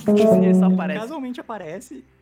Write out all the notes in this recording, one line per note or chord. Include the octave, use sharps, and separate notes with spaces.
G#3
A3
F#3